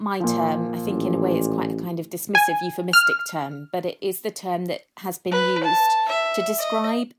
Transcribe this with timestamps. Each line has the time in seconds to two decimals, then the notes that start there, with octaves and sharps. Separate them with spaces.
0.20 A#2 F3
0.86 A1
2.35 G#5
2.93 F6
5.31 B4
5.63 A5
6.08 E5
6.59 D#5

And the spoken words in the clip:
my term. I think, in a way, it's quite a kind of dismissive, euphemistic term, but it is the term that has been used to describe